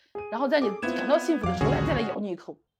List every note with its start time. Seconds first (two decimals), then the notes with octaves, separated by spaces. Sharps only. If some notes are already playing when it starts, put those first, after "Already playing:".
0.15 G#4 D#7
0.62 G#4 A4 D6
0.82 B3 C4 E4 F4 G#6 E7
1.43 F2 F#3 F5 D6
1.61 A#1 D#2 D3 G3 C#4 F#4 G#4